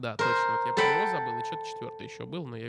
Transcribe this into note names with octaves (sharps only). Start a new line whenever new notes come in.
A#4 C5
A4 F#5 G5 B5